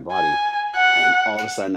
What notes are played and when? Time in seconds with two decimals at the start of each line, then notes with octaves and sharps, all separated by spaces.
0.12 G#5
0.76 F#5